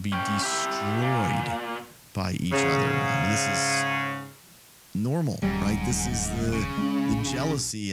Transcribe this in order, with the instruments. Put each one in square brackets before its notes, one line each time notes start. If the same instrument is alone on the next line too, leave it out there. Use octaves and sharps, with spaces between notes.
[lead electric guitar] C#4 G5
E4 G4
A#2
[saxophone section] G#2 C#3
[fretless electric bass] D#1 F#3 G3 [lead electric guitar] G#2
[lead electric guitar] C#3
[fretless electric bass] G#3 C#4
A#1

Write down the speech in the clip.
be destroyed by each other. I mean, this is normal, right? This is the the jealousy